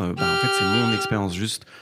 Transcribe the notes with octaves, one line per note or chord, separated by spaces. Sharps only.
G4 F6